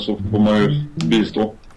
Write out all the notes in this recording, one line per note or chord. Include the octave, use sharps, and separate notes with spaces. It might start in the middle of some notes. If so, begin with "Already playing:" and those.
G2
A2
D3
E3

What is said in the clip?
så får man ju bistå.